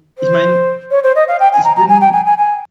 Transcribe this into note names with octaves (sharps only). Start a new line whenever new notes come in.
C5
C#5
C5
D#5
F5
G5
G#5
A#5
A#5
G#5
G5
G#5
G#5
G#5